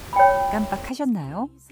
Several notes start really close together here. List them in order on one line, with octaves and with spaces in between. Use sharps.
B5 G5 C#5